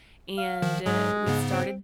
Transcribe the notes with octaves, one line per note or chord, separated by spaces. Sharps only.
F5
D#3 F3
G#2 F#3 G#3
G#2 C#3 B3
C4